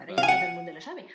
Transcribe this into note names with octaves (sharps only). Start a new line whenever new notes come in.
F5
G#5
F#5